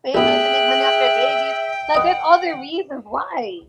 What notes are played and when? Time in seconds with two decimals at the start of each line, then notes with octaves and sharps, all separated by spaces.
0.15 A1 B3 G#4 E5 G5 F#6
1.95 B4 D#5 F#5